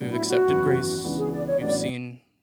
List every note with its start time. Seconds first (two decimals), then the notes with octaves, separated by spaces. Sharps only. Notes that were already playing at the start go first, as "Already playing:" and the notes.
Already playing: A2 F#3 B3 D4
0.09 E4
0.28 F#4
0.47 G#1 F#2 E3 B3 E4
1.04 C#2 C#3 E3 B3 D4
1.18 G#4
1.33 D5
1.47 C#5
1.61 A1 A2 F#3 B3 D4 D5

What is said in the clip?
we've accepted grace we've seen